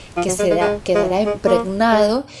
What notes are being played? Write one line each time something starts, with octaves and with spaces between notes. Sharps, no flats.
F3
F#3
G#3
G#3
G#3
G#3
F#3
G#3
A#3
G#3